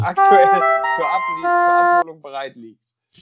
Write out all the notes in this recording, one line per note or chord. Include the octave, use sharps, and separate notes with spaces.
G4
E5
A#5
C6
F4